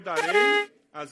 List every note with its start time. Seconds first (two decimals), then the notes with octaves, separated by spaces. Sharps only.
0.16 A#4
0.22 G#5
0.27 F5
0.33 G#4